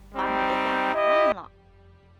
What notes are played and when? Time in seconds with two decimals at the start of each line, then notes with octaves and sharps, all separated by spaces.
0.14 G3 C4 D#4
0.95 E4 G4 D#5